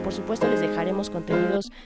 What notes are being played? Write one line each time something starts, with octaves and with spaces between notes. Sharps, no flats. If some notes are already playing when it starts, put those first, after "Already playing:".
Already playing: F2 F3 G#3 C4 D#4
G#3 D#4 G#4 C5
G#3 F4 C5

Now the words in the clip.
por supuesto les dejaremos contenidos